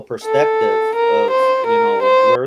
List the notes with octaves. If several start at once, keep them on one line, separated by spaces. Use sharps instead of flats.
A4
A#4
C5
A#4
C5